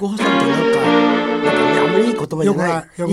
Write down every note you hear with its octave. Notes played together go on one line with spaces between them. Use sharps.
G3 A#3 C#4 F4
A#4
F3 A#3 D4
A4
F#3 A3 D4